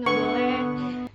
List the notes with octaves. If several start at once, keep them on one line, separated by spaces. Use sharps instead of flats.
D3 B3 B4 F#5 C#6